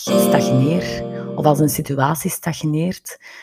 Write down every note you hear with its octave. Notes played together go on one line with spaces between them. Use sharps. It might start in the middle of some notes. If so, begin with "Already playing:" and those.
C2 A#2 F3 G3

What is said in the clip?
stagneer of als een situatie stagneert.